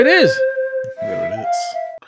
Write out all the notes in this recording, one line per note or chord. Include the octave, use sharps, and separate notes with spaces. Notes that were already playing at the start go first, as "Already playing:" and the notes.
Already playing: C5
E5
G5
F5
E5